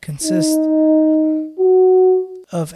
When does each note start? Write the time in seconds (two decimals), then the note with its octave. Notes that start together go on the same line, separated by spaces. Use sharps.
0.24 D#4
1.59 F#4